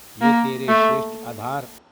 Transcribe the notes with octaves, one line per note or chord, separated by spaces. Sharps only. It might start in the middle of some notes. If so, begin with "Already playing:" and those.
A#3
A3